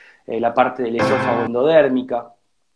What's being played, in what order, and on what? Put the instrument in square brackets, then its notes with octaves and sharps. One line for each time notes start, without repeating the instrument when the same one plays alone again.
[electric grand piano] C#2 C5 [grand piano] A2 C3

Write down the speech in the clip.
Eh, la parte del esófago endodérmica,